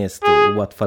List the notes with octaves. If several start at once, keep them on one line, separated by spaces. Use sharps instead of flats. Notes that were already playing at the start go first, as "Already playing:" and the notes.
G#4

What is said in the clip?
jest jest łatwa,